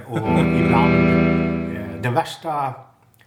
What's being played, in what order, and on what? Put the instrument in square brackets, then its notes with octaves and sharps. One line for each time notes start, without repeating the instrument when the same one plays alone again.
[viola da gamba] E2 G3